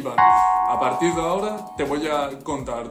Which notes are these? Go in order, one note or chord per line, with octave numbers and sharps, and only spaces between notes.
F#5 G#5 A#5 C6 C#6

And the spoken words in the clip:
van. A partir de ahora te voy a contar